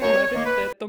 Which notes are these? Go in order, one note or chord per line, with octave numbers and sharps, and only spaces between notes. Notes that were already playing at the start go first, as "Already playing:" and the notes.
F#2 C#5
C#5
D#3 A#3
B4